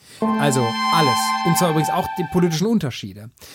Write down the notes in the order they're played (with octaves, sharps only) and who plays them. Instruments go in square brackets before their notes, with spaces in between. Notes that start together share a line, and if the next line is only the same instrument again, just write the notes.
[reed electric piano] A3 [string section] G5 A5 [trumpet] C6